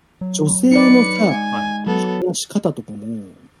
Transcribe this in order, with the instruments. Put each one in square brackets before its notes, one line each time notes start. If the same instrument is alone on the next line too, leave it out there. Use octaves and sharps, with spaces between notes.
[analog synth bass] F#3
[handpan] D#4 D5 [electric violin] B4 C#7
[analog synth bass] G#3 [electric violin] G#5
[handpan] F#3 [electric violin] B3 A4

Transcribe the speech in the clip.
女性のさ、はい。話し方とかも、